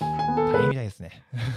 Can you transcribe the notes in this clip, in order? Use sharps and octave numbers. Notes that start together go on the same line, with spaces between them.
D#2 G#5
G#5
B3
A4
G#3 B4